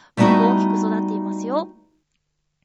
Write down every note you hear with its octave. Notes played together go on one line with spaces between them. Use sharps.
G3 A3 B3 D#4 E4 F#4